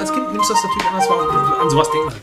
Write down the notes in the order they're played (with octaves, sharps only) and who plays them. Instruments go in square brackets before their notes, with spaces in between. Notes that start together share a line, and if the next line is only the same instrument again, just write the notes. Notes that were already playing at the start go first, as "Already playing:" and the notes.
Already playing: [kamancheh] D#4
[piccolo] D#6
C6
A#5
C6
A#5
[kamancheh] A#4 [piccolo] G5
[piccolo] C6
D#6
[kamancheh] G4 [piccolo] D#6
[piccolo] D#6
[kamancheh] A#4 [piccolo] C6
[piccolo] A#5
C6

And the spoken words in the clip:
Als Kind nimmst du das natürlich anders wahr und an sowas denkt man.